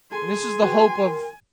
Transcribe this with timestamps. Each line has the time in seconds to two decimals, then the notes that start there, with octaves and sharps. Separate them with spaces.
0.12 G#4 A4 G#5 C6
0.62 F#4 B4 G5
1.03 A#4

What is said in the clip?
And this is the hope of